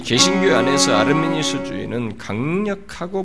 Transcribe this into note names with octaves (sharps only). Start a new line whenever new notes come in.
F#3 C#4